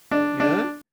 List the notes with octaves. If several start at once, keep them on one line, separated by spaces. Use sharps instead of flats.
D4
D4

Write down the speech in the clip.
Ya.